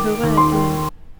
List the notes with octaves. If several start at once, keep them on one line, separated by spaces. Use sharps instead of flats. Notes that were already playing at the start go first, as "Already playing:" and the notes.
Already playing: D#3 D6
D#2
C6
D#3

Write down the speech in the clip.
håber, at, øh,